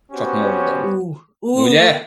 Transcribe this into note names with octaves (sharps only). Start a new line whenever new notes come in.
B3 C#4 F#4 G4 C5 C#5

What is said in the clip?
Csak mondom. Ú, ú, ugye?